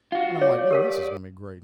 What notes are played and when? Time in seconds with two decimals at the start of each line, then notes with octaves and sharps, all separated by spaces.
0.12 F4 F#4
0.41 C#5 D5
0.71 G4 A#4 F5